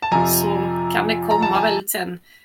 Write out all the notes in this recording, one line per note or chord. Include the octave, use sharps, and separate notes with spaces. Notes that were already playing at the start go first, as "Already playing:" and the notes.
A5
F2 C3 F3 G#5 A#5
A#5
A5
G#5